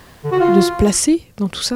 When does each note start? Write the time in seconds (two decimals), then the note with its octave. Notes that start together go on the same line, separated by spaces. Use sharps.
0.24 D3
0.32 F#4
0.40 F4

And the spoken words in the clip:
de se placer dans tout ça.